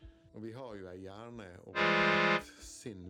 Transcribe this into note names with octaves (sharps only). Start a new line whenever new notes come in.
E3 G3 G#3 F4 G#4 C5